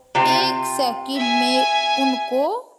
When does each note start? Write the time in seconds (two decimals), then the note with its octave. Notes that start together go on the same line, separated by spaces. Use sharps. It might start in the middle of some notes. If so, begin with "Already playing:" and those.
0.15 C3 C4 F4
1.16 E5 G#5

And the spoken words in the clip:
एक सेकंड में उनको